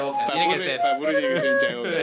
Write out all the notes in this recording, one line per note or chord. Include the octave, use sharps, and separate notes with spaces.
G#5
G#5
F5
D#5
C#5
C5
D#5
C#5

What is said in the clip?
Boca. tiene que Papurri- ser. Papurri tiene que ser hincha de Boca.